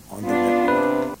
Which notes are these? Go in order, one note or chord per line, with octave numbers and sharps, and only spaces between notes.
B3 D4 F4
C3 B4